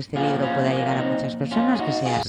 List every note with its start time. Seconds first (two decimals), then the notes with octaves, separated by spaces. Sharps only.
0.15 A#2 F3 F4 G#4
0.43 C#4 F4
0.64 C4
0.70 A#3 C#4
0.91 C#4
0.97 C4 D#4
1.51 C#4 F4
1.75 G#4
1.79 D#4 F#4
2.05 F4 G#4